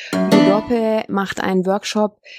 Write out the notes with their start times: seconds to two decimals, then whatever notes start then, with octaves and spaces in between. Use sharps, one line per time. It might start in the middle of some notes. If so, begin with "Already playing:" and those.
0.13 F#2
0.32 E3 B3 D4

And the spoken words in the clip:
Blue Doppe macht einen Workshop